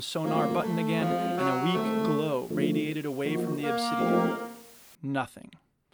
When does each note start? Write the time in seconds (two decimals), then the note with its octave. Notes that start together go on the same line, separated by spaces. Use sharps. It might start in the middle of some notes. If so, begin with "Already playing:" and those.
0.25 D#3 F#3 A3 A#3 C4 F4
0.62 A3
1.00 F3 G#3 C4 F4
1.37 F#3
1.74 D#3 G#3 A3 C4
2.50 D3 F3 A3
3.25 F3 A#3 D#4 F#4
3.63 A#3
4.00 F3 A3 C4 D#4 G4